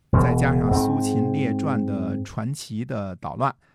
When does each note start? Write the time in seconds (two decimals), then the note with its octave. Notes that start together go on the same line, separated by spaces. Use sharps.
0.13 E1 B2
0.71 G#2 C4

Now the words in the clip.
再加上《苏秦列传》的传奇的捣乱，